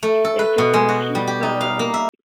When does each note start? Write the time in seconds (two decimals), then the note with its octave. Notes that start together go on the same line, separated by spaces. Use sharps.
0.03 A3
0.25 A4
0.39 B4
0.58 B2
0.74 G#3
0.89 F#4
1.15 G3
1.27 G4
1.43 D#4
1.61 F5
1.79 A#3
1.94 E5